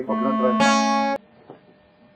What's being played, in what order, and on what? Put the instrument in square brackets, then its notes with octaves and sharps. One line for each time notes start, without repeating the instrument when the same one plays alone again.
[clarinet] A3
[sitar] C#4